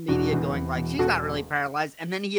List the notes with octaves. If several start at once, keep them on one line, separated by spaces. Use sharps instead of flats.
E1 D4 F#4
E2
E2
E1
E1 F#4 A4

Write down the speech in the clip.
media going like she's not really mm-hmm. paralyzed and then he